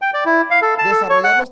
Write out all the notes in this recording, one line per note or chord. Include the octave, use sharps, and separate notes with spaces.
G5
D5
E4
F5
A4
A5
A4
C#5
F#5